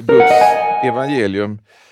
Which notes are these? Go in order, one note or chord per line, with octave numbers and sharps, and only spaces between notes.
A#4
F#5
D#5
G#5